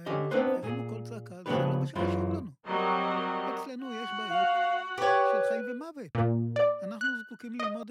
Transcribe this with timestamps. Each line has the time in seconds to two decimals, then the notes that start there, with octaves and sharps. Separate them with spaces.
0.06 D3 C#4 G4 D#5
0.31 B3 C4 D4 D#4 B4 C5
0.63 A#2 G#4
1.46 C#3 F3 B3 D4 G4 B4
1.95 F#2 E3 G#3 F4 C5 B5
2.65 F#3 G3 C4 A#4 D#5
3.84 F#4 F#5
4.30 F5
4.98 G4 B4 C#5
6.15 A#2
6.56 D5
7.01 F#6
7.60 D#5